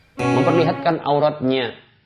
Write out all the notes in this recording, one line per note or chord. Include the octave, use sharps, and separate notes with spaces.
B2 C#4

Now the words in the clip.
memperlihatkan auratnya